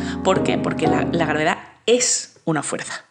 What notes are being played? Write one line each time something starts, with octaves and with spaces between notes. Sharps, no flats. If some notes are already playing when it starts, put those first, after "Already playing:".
Already playing: E2 C#3 F#3
E2 C3 D#3 G#3 C#4
E2 C3 D#3 G#3 C#4 F#4 F#5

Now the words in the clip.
¿Por qué? Porque la, la gravedad es una fuerza.